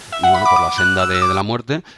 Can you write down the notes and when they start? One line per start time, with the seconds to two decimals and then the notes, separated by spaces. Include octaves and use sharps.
0.12 E5
0.23 F#5
0.34 B5
0.45 D6
0.56 D6
0.78 F#6
0.99 E6
1.14 E6
1.22 D6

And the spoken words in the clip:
y bueno, por la senda de, de la muerte,